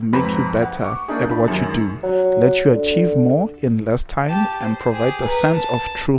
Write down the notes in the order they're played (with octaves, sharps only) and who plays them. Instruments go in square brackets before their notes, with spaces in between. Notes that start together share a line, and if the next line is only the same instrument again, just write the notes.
[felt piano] F2 G#2 C4 B4 A#5 B5
F#5
C#6 D6
A#3 D4 D#4 G#4
D4 B5
F#2 D#3 G#3
[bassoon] F#3
D3
[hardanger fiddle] G4 A5
C5
G4 G#4
A#4 B4
A5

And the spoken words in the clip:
make you better at what you do, let you achieve more in less time, and provide the sense of true